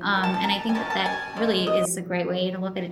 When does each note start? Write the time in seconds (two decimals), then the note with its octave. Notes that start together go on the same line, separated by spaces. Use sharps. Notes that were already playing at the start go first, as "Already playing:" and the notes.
0.13 F3 A#3 C#4
0.24 A5
0.34 A5
0.44 A#5
0.69 G#5
0.75 D3 F3 G#3 C#4 A5
0.90 A5
1.06 G#5
1.36 B2 G#3 C#4
1.67 D#5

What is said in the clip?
Um, and I think that that really is a great way to look at it,